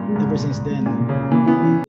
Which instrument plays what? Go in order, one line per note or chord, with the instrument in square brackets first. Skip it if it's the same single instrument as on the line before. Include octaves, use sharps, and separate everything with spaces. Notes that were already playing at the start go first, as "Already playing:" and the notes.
Already playing: [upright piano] G2 A#2
[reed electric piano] G#3
[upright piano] G#2
[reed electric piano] C#2
B2
C#2
G#3
[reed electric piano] C#2 [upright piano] A#2
[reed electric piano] B2
[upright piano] C#3
[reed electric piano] C#2
[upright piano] E3 [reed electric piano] A#3
[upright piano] B3 [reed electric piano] E4
[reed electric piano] E3 [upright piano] C#4